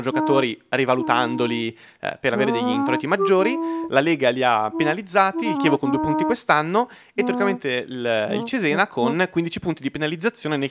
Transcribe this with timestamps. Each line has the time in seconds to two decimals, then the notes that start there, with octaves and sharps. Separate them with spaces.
0.12 D#4
0.97 E4
1.04 D#4
2.33 G#3
2.47 A#3
2.61 B3
2.74 C#4
2.87 D#4
3.18 G4
3.38 D#4
3.48 E4
4.72 E4
5.34 E4
5.44 D#4
5.55 C#4
5.67 D#4
5.82 C#4
5.94 D#4
7.17 B3
8.28 G#3
8.40 A#3
8.70 G3
9.01 A#3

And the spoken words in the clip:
giocatori rivalutandoli eh, per avere degli introiti maggiori, la Lega li ha penalizzati, il Chievo con due punti quest'anno e teoricamente il, il Cesena con 15 punti di penalizzazione nel